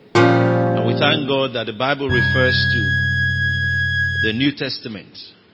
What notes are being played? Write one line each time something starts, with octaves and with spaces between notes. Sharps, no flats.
A#2 F3 G3 C#4
F#2 C3 G3 G#6